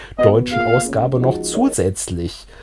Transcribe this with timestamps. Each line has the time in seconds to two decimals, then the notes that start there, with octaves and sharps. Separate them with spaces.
0.18 B3 F#4 B4 D#5
0.52 A#3 F4 G#4 F5
0.85 C#3 G#3 C#4
1.19 F3 G#3 D#4 F#4
1.52 G#3 D#4 A#4 C#5